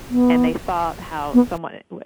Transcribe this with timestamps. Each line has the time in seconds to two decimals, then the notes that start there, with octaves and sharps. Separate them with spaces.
0.10 B3
1.34 B3